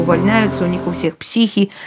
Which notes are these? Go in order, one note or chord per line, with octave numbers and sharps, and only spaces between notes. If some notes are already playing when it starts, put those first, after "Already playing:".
Already playing: F1 E2 C3 D4
F1
C3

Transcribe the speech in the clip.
увольняются, у них у всех психи,